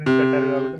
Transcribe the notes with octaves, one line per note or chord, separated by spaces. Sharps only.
C3